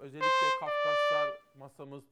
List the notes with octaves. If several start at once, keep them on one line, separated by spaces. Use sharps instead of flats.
C5
D5